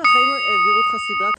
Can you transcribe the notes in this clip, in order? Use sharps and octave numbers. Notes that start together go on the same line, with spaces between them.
D#6 C#7